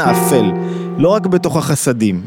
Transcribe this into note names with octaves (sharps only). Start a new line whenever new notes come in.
F3 F#4 G4 A#4